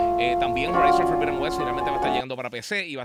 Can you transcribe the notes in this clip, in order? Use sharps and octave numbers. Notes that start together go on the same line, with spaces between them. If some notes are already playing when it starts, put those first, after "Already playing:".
Already playing: A3 F4 F5
C#5
F#3 C#4 F4 D5
D5
G#5
G#5
F#3 A3 D4 F#5